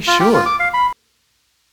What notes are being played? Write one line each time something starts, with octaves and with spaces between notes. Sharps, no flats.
F4
G4
F4
D6
F5
B5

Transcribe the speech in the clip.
Sure.